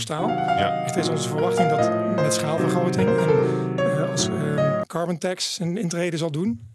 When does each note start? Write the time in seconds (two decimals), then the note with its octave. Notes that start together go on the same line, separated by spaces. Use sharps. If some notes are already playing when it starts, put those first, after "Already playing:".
0.18 C3 D#3 F#3 F#5
0.28 F5
0.38 F#5
0.48 F5
0.58 D#5
0.98 A#2 F#3
1.38 A#4
1.57 F5
1.78 A2 F3 D#5
2.18 C5
2.58 C3 D#3 F#3
2.98 A#4
3.08 C5
3.18 A#4
3.28 A4
3.38 C3 D#3 F#3
3.78 C#5
4.18 A2 F#3
4.58 D#5